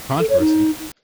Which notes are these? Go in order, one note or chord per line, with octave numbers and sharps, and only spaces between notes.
A4
C#5
D#4